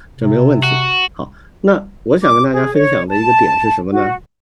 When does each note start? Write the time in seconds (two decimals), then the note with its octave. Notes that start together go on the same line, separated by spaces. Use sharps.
0.16 C3
0.64 F#4
2.22 D6
2.53 G#4
2.75 C#5
3.09 A5
3.90 F#4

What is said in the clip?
这没有问题。好，那我想跟大家分享的一个点是什么呢？